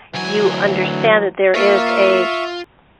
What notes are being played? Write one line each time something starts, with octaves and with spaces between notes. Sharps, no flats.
D2 E3 F#3 G#5
A#3 F4 E5 F5 C#6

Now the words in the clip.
you understand that there is a